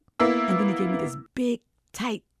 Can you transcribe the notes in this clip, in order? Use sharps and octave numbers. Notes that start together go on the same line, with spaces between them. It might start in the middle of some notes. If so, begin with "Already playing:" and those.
A#3 B3 E4 E6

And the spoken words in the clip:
And then he gave me this big, tight,